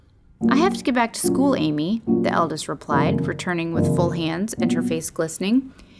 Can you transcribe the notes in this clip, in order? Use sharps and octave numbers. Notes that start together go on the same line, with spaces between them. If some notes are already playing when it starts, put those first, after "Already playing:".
A#1 A#2 F#3 A#3
A#1 A#2 F#3 C#4 F#4
A#1 A#2 F#3 C#4 F#4
G1 F#2 C#3 E3
G1 F#2 C#3 E3
A#1 A#2 F#3 B3